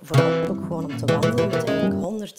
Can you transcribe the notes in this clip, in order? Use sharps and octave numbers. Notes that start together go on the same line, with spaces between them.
C#3
E3 C4
E4
G3
E3
C#4
A#2
E3 G#3
A#2 E3
E3 G4
E3 A#4
G#3 C#4
G3